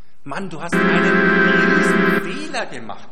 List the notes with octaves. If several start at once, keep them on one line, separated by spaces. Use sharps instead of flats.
F3 F#3 G#3 C4 E4 G4